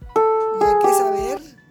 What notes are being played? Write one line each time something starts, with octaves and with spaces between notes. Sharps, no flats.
A4
G#4
G4